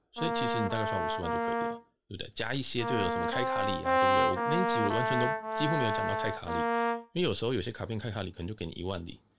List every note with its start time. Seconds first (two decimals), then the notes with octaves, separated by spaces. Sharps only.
0.18 A#3
0.70 A3
1.23 A#3
2.80 A#3
3.32 C4
3.85 C4
4.37 A#3
4.89 A3
5.42 A3
6.48 A#3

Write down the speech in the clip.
所以其实你大概刷五十万就可以了。对不对？加一些这个有什么开卡礼啊，对不对？我那一集我完全都几乎没有讲到开卡礼，因为有时候有些卡片开卡礼可能就给你一万里，